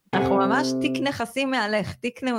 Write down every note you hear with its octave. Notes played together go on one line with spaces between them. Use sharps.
C3 A4 F#5 G#5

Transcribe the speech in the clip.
אנחנו ממש תיק נכסים מהלך, תיק,